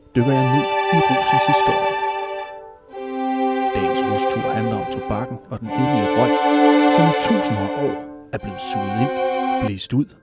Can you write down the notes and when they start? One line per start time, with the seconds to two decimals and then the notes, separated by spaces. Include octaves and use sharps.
0.20 G4 D5 A5
2.94 C4 G4 C5 G5
5.68 D4 A4 C5 F#5
8.43 C4 F#4 C5 G5